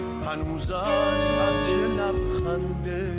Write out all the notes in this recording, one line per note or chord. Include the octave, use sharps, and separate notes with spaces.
D4 C#5 D5
F#4